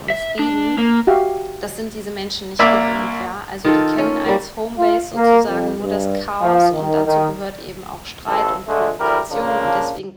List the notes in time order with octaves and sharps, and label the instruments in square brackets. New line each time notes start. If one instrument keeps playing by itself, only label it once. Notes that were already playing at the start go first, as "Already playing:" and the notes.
[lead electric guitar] E5
D4
A#3
[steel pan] F#4 G4 E5 F5
[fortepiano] C2 A#3 D5 E5 A#5
[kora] D#3 F4 A4
C#4
G3 A#3
[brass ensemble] F4
A#3
F2
G2
F3
D#3
D#3
[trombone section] A1 F2 A4
D3 G#3 A3
D2 G3 E4 A#4
C#3 F3 A#3 D4